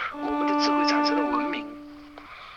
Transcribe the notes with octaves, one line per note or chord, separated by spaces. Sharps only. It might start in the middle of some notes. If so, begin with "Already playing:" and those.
D4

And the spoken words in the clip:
我们的智慧产生了文明，